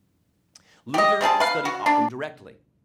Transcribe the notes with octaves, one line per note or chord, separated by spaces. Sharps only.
G4 D#5
G3 C4 G#4 A5
B4 F5
F#4
D4